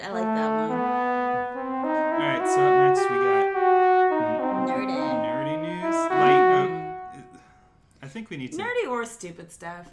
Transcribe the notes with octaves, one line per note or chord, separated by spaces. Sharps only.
A3
B3
C4
D#4
E4
F#4
G4
F#4
D#4
C4
C4
D#4
E4
F#4